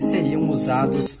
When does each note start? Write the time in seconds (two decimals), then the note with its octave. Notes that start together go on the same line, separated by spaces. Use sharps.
0.01 D#3 G#3 C4 D#4
0.41 D#3 G#3 C4 D#4
0.82 G3 C4 G4 A#4